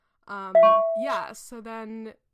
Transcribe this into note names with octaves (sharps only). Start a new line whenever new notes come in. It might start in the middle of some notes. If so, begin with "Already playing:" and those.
E5
C#6
E5